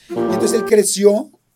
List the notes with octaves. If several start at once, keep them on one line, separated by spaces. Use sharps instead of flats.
F4
A#2 G4
A2
A#2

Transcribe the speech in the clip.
Y entonces él creció